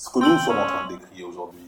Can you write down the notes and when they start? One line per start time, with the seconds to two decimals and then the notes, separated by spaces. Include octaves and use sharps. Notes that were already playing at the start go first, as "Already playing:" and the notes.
0.21 G5 C6 E6 F#7
0.49 C#4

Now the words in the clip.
ce que nous sommes en train de décrire aujourd'hui.